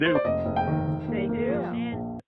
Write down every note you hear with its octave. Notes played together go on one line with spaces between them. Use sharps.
C5
D5
F1 D#5
F1
G5
D#3
D#3
A#3
A#3
F3
A#2
A#1